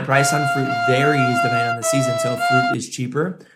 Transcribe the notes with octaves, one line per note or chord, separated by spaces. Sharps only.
F5
F5
E5
F5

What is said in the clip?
the price on fruit varies depending on the season. So if fruit is cheaper,